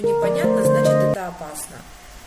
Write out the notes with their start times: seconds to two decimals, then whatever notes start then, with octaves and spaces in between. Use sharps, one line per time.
0.04 D3 A#4
0.23 F3 D5
0.44 A3 C5
0.65 D3 C5
0.85 D3 D#5